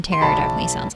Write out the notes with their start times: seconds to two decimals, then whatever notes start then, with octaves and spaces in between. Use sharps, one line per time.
0.12 C6
0.22 B1 A5 B5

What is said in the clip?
Terror definitely sounds